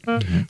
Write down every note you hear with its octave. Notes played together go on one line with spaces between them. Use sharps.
A#3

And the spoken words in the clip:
угу.